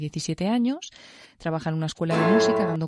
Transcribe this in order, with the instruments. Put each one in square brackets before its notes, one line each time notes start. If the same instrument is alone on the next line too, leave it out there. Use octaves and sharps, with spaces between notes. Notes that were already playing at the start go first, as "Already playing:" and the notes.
[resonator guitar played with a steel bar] F#2 A2 G#3 A3 F4